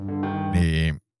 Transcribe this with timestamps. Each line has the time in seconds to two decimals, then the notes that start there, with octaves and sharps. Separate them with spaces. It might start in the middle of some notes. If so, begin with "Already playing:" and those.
Already playing: G2
0.08 D3
0.23 D#3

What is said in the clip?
niin